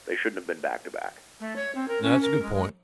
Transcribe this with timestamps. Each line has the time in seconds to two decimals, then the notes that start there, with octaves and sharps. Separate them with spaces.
1.40 A3
1.56 C#5
1.75 C4
1.88 A#4
2.02 C#4
2.22 A#4
2.42 G#3
2.54 G#3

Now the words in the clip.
They shouldn't have been back to back. Now that's a good point.